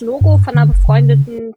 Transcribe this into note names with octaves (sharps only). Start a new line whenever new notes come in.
G2
D3
F#1
C#3